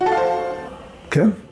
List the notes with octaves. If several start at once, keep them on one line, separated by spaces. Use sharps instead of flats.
F#4
A4
F5
C5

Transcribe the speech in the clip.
כן.